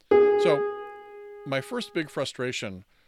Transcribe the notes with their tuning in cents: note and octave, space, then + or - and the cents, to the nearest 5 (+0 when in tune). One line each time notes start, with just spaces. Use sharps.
G#4 -20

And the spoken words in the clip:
So, my first big frustration